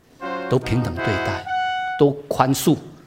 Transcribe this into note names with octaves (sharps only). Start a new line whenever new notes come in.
F#3 C#4 F4 F#4 C5
B2 F3 D#4
E4 F#4 G#4 C5 D#5 F#5
F#5